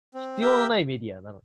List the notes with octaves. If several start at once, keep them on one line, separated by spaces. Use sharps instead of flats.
C4
G4 A#4 E5 G5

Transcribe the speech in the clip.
必要のないメディアなの。